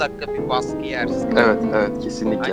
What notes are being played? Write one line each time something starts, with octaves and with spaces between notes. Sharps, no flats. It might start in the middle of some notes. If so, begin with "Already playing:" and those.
Already playing: A2 E3 G3 G#4
G#4
D2 C3 E3 G3 A4
G#4
D#4
F#2 C#3 E3 G3 B3
C4
A#3
A3
A#3
D2 C#3 E3 A3
B3
C#3 F#3 C4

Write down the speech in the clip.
dakika bir baskı yersin. Evet evet kesinlikle.